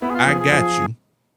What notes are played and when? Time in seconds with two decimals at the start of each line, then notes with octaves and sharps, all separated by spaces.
0.02 B3 E4
0.10 G#4
0.14 F4
0.27 F3 G#4
0.39 G#4
0.52 F3 G#4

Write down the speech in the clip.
I got you.